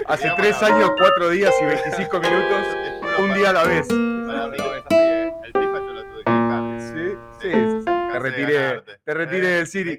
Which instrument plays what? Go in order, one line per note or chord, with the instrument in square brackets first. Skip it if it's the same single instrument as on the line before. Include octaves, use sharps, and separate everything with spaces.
[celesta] F5 E7
D#4 C#5 A#5 C6 F6 A#6
C#5 D#6 E6 A6 F7
[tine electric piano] A#4 G5 [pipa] C5
[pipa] F3 G#3 B3 [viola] G4 G#5
[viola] D5
[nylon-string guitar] E2
A#3
D5
E4
[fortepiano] G4
A#2
A3
F4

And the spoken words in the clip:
hace tres la años, cuatro días y 25 minutos, Yo te juro, un para- día a la vez. para No, mí, no, es así, ¿eh? el FIFA yo lo tuve que dejar, viejo. Sí, sí, sí. sí. Me Te de retiré, te retiré Eh, del Me City.